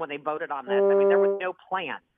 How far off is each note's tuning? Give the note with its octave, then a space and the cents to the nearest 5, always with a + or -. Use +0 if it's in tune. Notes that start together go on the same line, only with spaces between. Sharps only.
G3 +15